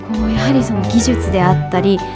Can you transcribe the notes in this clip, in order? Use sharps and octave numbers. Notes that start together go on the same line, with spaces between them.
A#1
C3
G#2
E2
D3
C3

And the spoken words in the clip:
はりその技術であったり